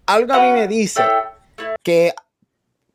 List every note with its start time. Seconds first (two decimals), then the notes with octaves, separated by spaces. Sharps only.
0.33 C#4 F#4 B4 F#5
0.96 E4 A4 C#5 G5
1.58 A3 E4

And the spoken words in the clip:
Algo a mí me dice que